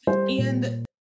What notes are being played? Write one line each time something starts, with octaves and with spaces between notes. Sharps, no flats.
G3 C5
A#2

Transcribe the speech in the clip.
And